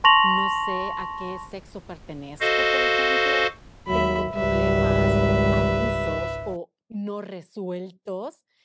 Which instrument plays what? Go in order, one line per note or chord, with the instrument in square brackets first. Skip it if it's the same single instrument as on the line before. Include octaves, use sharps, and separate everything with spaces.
[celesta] A5 C6 C#6 A#6 F7 F#7
[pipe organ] F#4 A4 C5 D#5 F5
[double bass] D#2 [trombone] F#3 [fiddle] E5 B5
[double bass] G#1 C#2 [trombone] G3 [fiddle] B4 E5